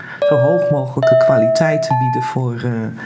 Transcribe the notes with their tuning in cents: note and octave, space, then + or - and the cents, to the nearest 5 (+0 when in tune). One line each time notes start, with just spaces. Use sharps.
D5 -25
E5 -25
A5 -20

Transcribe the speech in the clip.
zo hoog mogelijke kwaliteit te bieden voor uh,